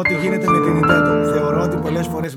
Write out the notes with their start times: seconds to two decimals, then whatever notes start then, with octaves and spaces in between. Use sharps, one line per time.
0.05 D4 C7
0.27 A3
0.48 D3 D6
0.68 E2
0.83 E6
0.89 D4 F6
1.10 A3
1.31 D3
1.52 E2
1.74 A#3
1.94 F3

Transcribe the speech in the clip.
τι Θέλω να γίνεται με την πιστεύω. Nintendo. Θεωρώ ότι πολλές φορές